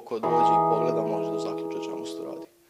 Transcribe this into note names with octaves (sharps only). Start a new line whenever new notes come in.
E3 D#4 G#4